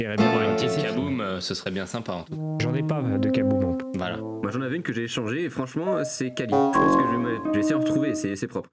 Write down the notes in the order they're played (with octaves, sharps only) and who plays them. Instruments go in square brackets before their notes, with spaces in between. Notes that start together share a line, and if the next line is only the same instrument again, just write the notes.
[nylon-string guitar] F3 A3 B3 C#4 F4 A4
[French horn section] D#3
C4
A2
[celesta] D#5
[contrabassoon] C#3 [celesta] F#5 G5
[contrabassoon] F#1 [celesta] C6 C#6 G#6
[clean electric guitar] D#4